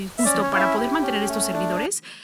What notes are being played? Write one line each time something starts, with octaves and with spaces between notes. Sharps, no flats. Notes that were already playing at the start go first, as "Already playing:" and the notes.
E5
C#4 D5
C#5
E4 F5
E5
G4
C#4
A3
D4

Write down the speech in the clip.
Y justo Sí. para poder mantener estos servidores,